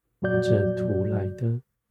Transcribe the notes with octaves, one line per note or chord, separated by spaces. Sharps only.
F2 A#2 F#3 F#4 D5 G6